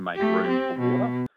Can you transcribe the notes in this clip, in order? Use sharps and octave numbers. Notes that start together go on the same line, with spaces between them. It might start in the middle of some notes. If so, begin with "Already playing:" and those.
A3 G4
C4
B2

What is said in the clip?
make room for water,